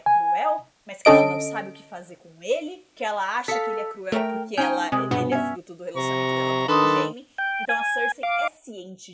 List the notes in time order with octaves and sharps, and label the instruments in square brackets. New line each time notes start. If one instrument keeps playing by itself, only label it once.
[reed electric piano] G#5
[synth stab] D3 C#4 A4 D#5 D7
[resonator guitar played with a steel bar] A4 F5 [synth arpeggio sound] B6 C#7
[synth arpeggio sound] A3 [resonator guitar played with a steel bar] A#4 G5
[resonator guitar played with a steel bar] C#4 D#4 G5 [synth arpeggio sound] G#5 G6
[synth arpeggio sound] C3 [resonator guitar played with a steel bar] G#3
[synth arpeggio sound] G2 B2 B3
[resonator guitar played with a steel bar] C#4 E5
[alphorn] C3 [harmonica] A#5 C#6
[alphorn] D#3 [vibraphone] D4 C6 D#6 [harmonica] A4 B4
[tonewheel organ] G5
G#5
F5 D6